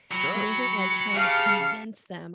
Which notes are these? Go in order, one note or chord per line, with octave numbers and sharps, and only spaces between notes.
F#3 G5 B5 C#7
C#3 G4 F5 A5